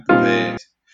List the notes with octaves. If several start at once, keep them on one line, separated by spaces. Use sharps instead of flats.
A#2 G3 C4 D#4 F4